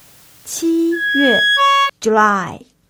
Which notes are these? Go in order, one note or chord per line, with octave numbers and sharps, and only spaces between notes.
G#6
C#5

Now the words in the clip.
七月，July，